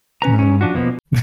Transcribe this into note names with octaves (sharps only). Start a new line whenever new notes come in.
C#4 B4 A#5
C#4
F3 D4 F#4
B2 F3 A#3 B3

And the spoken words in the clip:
Voilà.